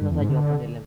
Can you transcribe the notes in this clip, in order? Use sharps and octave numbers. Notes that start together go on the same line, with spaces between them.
G2
E2
G#2
D3